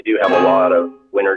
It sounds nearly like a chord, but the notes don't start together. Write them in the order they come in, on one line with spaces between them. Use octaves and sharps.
C#5 C4 G#4